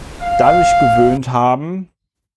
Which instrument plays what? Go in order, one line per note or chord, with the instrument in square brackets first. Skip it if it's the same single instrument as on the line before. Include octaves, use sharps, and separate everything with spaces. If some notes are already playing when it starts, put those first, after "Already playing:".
[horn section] F5